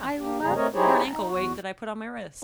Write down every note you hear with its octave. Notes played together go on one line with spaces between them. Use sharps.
A#3 G4
E2 G#2 C#3 G3 G#4 A#5
A3 C4 A#4 C#5 D#5
D#4 E4 G4 G#4 C5 C#5
D#4
E2 F#4